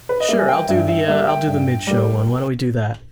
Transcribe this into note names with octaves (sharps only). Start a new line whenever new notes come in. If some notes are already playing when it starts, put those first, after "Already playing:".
B4
D#5
G3 A#3 E5
G#5
G5
G2 E5
E5
G3 A#3 E5
G5
G2
G3 A#3